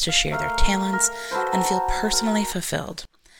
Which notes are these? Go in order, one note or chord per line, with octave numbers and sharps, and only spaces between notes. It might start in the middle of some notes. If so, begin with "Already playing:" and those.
F5
A3 A#4 F5
A#4
F#4 A4 B4 C5
A#5
A#4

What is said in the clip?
to share their talents and feel personally fulfilled.